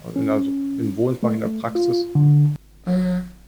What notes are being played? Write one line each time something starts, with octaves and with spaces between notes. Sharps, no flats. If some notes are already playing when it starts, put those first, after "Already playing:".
C#4
A3
F4
D3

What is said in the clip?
Also im Wohnpark, in der Praxis? Mm,